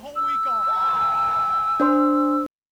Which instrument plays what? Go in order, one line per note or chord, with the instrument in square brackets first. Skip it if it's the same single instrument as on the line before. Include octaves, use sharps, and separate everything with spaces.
[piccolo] E6
[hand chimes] D4 C5 C6